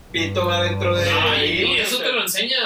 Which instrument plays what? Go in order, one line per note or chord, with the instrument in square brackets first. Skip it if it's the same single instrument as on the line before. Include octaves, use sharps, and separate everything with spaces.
[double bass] G2 G3